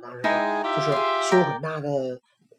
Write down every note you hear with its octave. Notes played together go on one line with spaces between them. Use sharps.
G#3 D#4 E4 G5 G#5
F4 G4 E5
G#4 C6
A#4 D5 G5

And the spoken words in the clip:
当时说就是修很大的